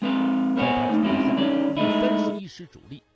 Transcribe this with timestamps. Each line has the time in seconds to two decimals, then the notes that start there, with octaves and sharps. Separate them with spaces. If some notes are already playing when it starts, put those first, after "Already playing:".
0.02 G#3 C4 B4 F5
0.57 B3 A#4 C5 C#5 F#5 G#5
0.89 A3 A#3 D#4
1.03 G#3 C4 C#4 E4 F#4 G4
1.37 G2 D#3 C#4 D5
1.77 G#3 A3 D#4 E4